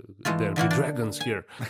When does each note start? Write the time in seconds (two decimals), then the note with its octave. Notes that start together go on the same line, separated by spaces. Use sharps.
0.25 E3 G#3 A3 F4
0.56 D3 E3 A#3 F#4
0.71 D4
1.20 G#5